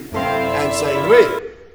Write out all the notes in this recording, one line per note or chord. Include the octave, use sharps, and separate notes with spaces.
F#2 C3 C4 E4 A4 F5 C6
D5 E5
E4 F4 B5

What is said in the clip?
and saying to me.